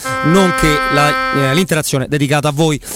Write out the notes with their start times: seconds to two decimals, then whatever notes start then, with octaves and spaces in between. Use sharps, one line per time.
0.05 C4